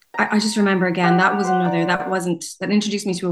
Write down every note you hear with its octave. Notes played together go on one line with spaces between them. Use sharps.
A#5
G4 F#5
C5 F#5
D5 A#5